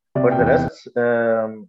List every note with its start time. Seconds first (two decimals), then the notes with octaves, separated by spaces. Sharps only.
0.15 C3 D5
0.31 G5
0.38 E2
0.47 G5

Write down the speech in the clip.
Voor de rest uh,